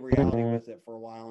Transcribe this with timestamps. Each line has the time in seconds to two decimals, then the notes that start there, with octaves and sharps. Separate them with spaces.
0.12 C3
0.17 C#3
0.23 F2
0.28 A2
0.33 A#2